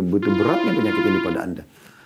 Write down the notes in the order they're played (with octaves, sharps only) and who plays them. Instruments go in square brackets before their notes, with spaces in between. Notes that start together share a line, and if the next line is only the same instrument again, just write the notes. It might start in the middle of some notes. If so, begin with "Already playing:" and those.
[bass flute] E4 [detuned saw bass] F4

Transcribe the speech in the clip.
begitu beratnya penyakit ini pada Anda